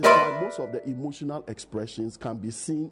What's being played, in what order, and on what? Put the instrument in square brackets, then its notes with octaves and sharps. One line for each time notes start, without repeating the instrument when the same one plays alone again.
[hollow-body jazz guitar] A#4 B4 D5 E5 B5 C6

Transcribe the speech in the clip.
is why most of the emotional expressions can be seen